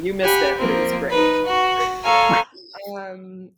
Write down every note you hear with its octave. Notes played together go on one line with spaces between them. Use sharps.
G4 F#5 G#5 B5
F3 A#3 C4 A#4
D#4 B4
F#4
A4 C#5 F5 G#5 A#5